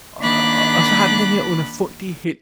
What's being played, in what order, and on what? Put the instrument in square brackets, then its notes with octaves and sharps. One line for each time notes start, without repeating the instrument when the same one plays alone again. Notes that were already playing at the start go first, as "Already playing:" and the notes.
[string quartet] D#3 A#3 D4 B5 D6 F#6